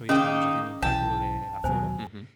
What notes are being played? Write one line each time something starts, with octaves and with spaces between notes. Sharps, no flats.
D#3 A#3 C#4 D#4 G#4 C6
B1 E3 G5 A5
D#2 B2 F#3 C5 G#5